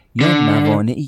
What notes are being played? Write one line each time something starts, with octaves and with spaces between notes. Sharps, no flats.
D3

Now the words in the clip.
یا موانعی